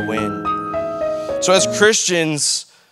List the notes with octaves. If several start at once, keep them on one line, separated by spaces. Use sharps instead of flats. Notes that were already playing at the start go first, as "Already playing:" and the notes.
Already playing: G#2 E3 G#3 G6
E6
D#6
E5
D#5
C#5
A#2 G#3 D#5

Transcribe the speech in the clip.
win. So, as Christians,